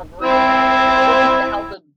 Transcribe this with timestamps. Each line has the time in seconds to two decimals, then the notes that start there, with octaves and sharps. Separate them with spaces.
0.22 C4 E4 E6